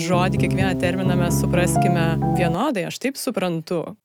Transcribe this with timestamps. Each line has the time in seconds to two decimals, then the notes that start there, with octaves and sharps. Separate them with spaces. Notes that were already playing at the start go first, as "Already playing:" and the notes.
Already playing: E3
0.13 C#2
0.37 C3
0.60 C3
0.83 C3
1.06 C#2
1.29 C#2
1.53 E3
1.76 C#2 F5
1.99 C#2
2.22 E3 G5
2.34 F#5